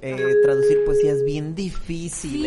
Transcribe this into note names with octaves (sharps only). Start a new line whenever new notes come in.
G#4